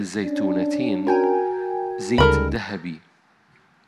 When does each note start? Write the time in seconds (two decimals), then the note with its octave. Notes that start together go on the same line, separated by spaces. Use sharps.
0.23 C#4 D4
1.07 F#4 A#4 G5 G#5
2.18 D2 C#3 G3 G#3 D#4 A4 A#4 B5